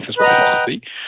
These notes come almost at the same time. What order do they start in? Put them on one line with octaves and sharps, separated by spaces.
B4 D#5 A#5 F#5 G5